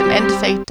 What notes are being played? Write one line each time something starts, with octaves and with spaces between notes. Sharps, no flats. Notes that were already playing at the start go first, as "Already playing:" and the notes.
Already playing: G3 C4 G4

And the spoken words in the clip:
im Endeffekt